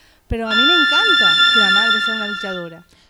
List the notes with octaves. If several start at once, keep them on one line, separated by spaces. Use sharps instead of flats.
F6 A6